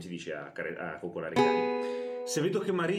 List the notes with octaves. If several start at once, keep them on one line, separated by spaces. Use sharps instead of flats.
B3 G#4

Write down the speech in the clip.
si dice, a, a coccolare i cani. se vedo che Marie